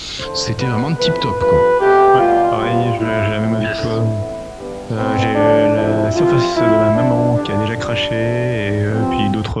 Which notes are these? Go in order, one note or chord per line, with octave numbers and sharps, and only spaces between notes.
E2 D3 A3 C5
B2 G3 B3 B4
F2 E3 A3 C4 B4
G2 F3 A3 C4 B4
B2 A3 C4 G4
B2 G3 B3 F4
C3 G3 B3 F4
A2 G3 C4 E4
A2 F3 C4 E4
G2 D3 A3 C4
A2 E3 B3
G2 E3 G3 B3
B2 B3 C4
F2 D3 G3 D4
E2 C3 F3 A3 E4
G2 F3 C4 F4
E2 C3 F3 C4 E4
F2 D3 A3 C4 D4
G2 D3 G3 B3 D4
F2 D3 G3 D4
C3 E3 A3 C4
A2 E3 G3
C3 F3 B3 C4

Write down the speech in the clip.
c'était vraiment tip top, quoi. Ouais, pareil, j'ai la même avis Yes. que toi. Euh, j'ai la surface de ma maman qui a déjà craché et euh, puis d'autres